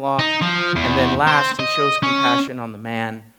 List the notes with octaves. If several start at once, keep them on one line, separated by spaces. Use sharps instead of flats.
D#4
F3
E2
C4
D#5
C#4